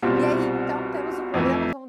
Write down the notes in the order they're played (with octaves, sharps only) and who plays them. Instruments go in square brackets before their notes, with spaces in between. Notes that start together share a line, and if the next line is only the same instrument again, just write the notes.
[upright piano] C2 B2 G3 C4 F4
F2 E3 A3